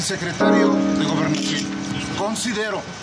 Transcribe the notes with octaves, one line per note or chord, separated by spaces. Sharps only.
G3 A#3 C#4 D#4 G#4